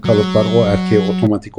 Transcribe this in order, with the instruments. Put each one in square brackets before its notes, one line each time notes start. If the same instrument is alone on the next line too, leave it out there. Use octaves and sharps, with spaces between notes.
[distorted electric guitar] F#3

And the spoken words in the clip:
kalıplar o erkeğe otomatik